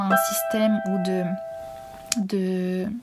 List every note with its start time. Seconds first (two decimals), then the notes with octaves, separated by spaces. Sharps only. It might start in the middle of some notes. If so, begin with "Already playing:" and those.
0.10 E5 G5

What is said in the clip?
à un système ou de, de,